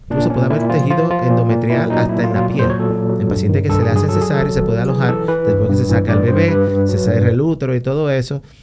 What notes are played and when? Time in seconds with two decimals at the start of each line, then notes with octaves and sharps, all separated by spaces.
0.10 A#2 D4
0.30 A#2 C#4
0.50 A#2 E4
0.70 F3 F4
0.90 F3 F4
1.10 F3 F4
1.30 A#2
1.50 A#2
1.70 A#2 E4
1.90 F#3 D#4
2.09 A#2 E4
2.24 F4
2.30 F#3
2.36 F4
2.49 A#2
2.59 C5
2.69 F#3 C#5
2.80 A4
2.90 A#2
3.09 F#3
3.29 G2
3.49 D#3
3.69 G2 A4
3.82 G#4
3.90 F#3
3.96 G#4
4.09 F#3 A4
4.21 G#4
4.29 D#3 A4
4.49 F#3
4.69 F#3
4.88 E3 G#4
5.08 E3 A4
5.28 E3 B4
5.49 G2
5.69 G2
5.89 E3
6.08 G2 D5
6.28 G2 C5
6.48 G2 B4
6.68 G2
6.88 F#3
7.08 G2